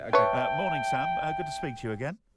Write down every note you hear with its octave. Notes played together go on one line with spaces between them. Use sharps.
B4 C#5 E5 G5 A5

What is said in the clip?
Okay. Uh, morning, Sam. good to speak to you again.